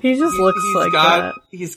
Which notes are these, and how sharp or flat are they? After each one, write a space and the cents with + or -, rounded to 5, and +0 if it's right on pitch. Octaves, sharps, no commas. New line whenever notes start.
D#6 +10